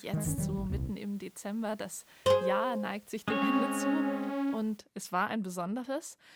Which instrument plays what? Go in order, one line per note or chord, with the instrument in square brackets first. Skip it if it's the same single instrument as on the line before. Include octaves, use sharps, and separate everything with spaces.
[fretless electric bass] D#3 G#3
F#1 D#3 C4 C#4
E1 D#3 F#3 G3
G#1
D#1 C2
[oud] G#4 C5
[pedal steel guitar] G#3 C4 C#5 [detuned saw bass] C#4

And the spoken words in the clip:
Jetzt so mitten im Dezember, das Jahr neigt sich dem Ende zu. Und es war ein besonderes.